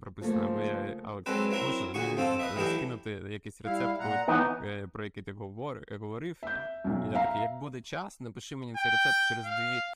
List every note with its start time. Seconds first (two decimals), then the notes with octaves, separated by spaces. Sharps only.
0.22 C#3 F3 A3 A#3
1.26 F#3 G#3 C4 A4 B4
1.51 F#3 C4 E4 A#4
1.94 D2 F#4 G#4 C#6
2.17 F2 F3 C4 A4
2.39 B4 D#5 E5
2.56 A2 E3 F#3 E4 G4 A4
3.66 G3 E4 F5
4.00 A#2 F#5 A#5
4.28 E3 B3 D#4 F#5
6.43 E5 G6
6.84 B1 F#2
7.14 E5 F5 A#5
8.76 G5
9.45 F5